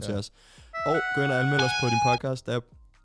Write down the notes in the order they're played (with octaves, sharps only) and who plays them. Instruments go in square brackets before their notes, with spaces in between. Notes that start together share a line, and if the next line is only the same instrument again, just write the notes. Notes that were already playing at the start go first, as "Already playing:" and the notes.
[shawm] E5
F#5
[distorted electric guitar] G#5